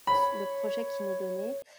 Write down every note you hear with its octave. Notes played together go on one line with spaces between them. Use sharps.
C#5 B5